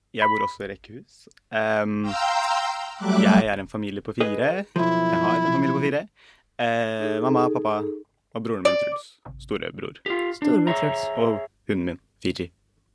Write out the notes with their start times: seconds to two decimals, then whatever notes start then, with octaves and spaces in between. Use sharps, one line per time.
0.22 B5
2.01 F5 G5 A#5 C6 E6 G6
2.96 F#3 G3 A3 E5 D6 F#6
4.20 G#4 B4 D#5
4.76 B1 F3 E4
7.00 D#4 G#4 A4
8.65 D5
10.06 F4 G4
10.42 D4
10.67 G#4 C#5 E5 A#5